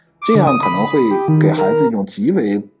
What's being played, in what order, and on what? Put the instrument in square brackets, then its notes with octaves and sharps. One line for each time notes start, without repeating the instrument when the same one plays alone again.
[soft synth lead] D6
D3
D#6
B5
G4
D#3
A#4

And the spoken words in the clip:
这样可能会给孩子一种极为